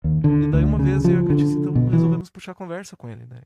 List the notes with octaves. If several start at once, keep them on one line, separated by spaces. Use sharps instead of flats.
D#2
D3
D2
C#3
F3
D3
B2
E3